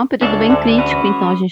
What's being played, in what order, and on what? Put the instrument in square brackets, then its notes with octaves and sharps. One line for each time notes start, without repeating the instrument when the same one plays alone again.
[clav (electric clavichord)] C#2 C#3 [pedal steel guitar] G#3 D4 A4 D5
[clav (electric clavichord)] D2 D3
[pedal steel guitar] E3 G#3 C#4 F#4 B4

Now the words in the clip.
um período bem crítico, então a gente